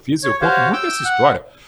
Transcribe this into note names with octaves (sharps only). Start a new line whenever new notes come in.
C#5
F#4 G4 C5 C#5 F5
G5 D6 E6
F#5